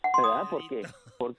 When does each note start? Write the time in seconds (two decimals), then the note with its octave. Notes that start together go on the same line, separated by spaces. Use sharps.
0.04 F#5
0.14 C6
0.24 D#6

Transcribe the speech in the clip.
¿verdad? Porque,